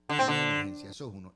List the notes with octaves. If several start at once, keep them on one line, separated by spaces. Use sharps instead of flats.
D3
C4
D3